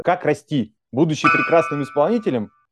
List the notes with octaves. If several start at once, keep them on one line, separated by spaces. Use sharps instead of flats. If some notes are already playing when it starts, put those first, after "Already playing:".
D6 E6 F#6 C#7 D#7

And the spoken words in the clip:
Как расти? Будучи прекрасным исполнителем